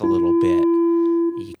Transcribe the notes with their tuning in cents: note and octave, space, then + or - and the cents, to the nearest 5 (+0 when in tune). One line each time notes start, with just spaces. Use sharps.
E4 +40